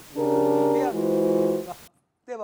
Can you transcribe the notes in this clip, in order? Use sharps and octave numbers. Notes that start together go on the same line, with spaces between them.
C#3 D4 G4 A#4
E3 G#3 F4 F#4 C5